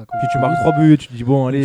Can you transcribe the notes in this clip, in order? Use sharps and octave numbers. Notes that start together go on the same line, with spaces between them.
F5